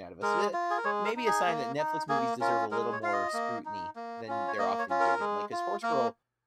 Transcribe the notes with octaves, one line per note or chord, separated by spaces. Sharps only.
G#3 A#4
F4
G#4
A#4
G#3 C#5
A#4
D#4
G#4
A#3
D#4
A#3 G#4
C#4 F4 A#4
G#3 A#4
C#5
F4 F5
D#5
A#3
D#4
A#3
C#4 F4
C#5
A#3 D#5
C#5
C#4 F4
A#4
G#3
F4
A#3 A#4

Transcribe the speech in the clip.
out of us. Uh, maybe a sign that netflix movies deserve a little more scrutiny than they're often given. Like because horse girl